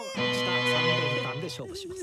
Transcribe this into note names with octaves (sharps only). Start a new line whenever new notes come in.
B2 B4 C6